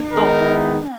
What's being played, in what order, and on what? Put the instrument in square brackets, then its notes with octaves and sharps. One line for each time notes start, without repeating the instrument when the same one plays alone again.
[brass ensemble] D#3 G#3 B3 D#4 A#4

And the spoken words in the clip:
ぐっと。